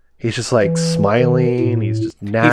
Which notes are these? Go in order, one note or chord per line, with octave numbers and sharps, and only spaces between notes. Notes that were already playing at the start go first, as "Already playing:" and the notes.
E3
D#3
A2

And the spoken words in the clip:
he's just like smiling. He's just natural.